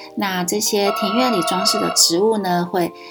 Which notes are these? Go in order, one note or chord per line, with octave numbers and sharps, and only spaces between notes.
E5 F5 C#6 E6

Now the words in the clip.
那这些庭院里装饰的植物呢，会